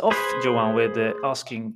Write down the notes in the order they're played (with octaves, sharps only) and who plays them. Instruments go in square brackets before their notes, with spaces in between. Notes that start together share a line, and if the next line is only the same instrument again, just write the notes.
[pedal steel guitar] G#4 B4 C5 B5